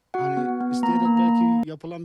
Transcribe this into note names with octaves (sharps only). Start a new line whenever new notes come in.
F#4 F#5
B3
B3
A#3 A#5
A#3
A#5
A#3